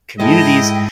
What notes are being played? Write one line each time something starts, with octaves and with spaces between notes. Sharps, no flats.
G#2 G#3 E4 A4 D#5 G5 G#5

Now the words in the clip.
communities.